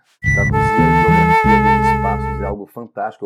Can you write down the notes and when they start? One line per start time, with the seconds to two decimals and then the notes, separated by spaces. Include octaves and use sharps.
0.24 D#1 G#1 C#2 B6
0.52 A4
0.78 D2 E3 B3
1.07 D#2 E3 G3
1.44 C2 G#3